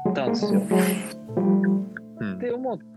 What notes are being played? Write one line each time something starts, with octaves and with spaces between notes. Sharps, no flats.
F#3 G#3
G#3 A#3
G#3
G3 A3
F#3 G#3
F3 G3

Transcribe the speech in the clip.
たんですよ。うん。って思っ